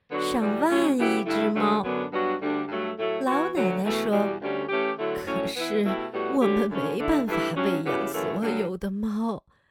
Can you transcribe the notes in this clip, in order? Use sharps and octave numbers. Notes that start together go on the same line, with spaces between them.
D3 F#3 B3 D4 F#4
E2 B2 G3
A2 F#3 C#4
C#3 F#3 B3 E4 G4
G2 D3 A3 E4
G2 D3 F#3 A3
F#2 D3 F#3 B3 D4
G2 F#3 B3 D4 F#4
D2 D3 G3 D4
G2 F#3 A3
A2 F#3 A3
E3 B3 F#4
D2 D3 F#3
E2 B2 A3
E2 B2 G3
D2 D3 G3 C#4 G4
E3 A3 C#4 G4
D3 F#3 A3 E4
A2 F#3 C#4
E3 B3 E4
B2 A3 E4 G4
A2 G3 B3 F#4
D2 D3 G3 C#4 G4
F#2 D3 A3 C#4
D3 A3 E4
G2 E3 A3 E4 G4
G2 F#3 C#4
C#3 F#3 B3 E4 G4
F#2 C#3 E3 A3
G2 D3 F#3